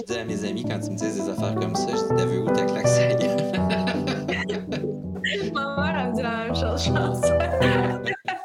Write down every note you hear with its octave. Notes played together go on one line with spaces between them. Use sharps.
F#4
F#3 A3 D4
E4
A2 D4
D4
G3 B3 E4
E4
A2 E4
F#4
G3 B3 G4
A4
B2 A4
G3 B3 B4
B2 D5
G3 B3
F#2
D3 G3 B3
F#2
D3 G3 B3
F#2
E3 A3
F#2
E3 A3
E2
B2 G3 B3
E2 D5
C5
B2 G3 B3 B4